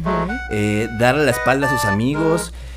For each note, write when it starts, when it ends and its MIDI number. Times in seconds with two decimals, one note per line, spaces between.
0.05 0.23 54
0.05 0.23 56
0.05 0.23 57
0.29 0.47 78
0.50 1.27 78
1.31 1.53 71
1.31 1.53 75
1.31 1.53 78
1.62 1.94 74
1.62 1.94 81
2.14 2.41 56
2.14 2.41 70